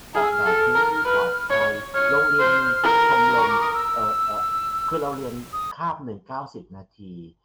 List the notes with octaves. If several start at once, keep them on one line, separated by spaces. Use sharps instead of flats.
G#4 F6
E6
F6
A4
A#4
B4
C#5
C#5 F6
C5
A#4
C#6
D6
D#6
E6
D#6